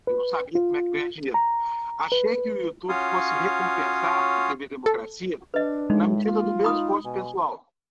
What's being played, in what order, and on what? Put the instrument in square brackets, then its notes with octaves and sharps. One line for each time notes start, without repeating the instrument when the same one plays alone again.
[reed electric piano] B4
F4
A#5
B4
[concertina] C#4 F4 F#4 C#5 F5 D#6
[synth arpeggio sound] A4
[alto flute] D4 [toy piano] B4 D#5
[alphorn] A2 [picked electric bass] G#3 [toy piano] D#4
[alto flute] A#3 [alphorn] F4
[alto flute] D#4 [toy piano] B5 D#6
[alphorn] B2 [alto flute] G#5